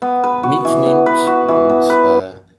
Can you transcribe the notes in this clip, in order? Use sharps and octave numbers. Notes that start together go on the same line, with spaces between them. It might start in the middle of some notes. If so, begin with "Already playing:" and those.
B3
B4
F#4
E3
B3
B4
F#4
E3
B3
B4